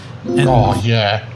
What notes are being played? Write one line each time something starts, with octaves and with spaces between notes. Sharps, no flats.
A3 B3 C4 F4
G#1 C#3 D#5 C6
A#2 B3 E4 G5 B5 D#6